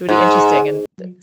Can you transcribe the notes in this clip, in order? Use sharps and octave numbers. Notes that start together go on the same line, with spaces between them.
G#2